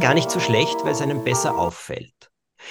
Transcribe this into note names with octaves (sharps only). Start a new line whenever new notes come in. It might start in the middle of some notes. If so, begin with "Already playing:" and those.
Already playing: E4 A#4 C#5 E5
G3
A#3
E4
E4
E4
E4 A4 C#5
A3
A3
E4 G4 A#4
E4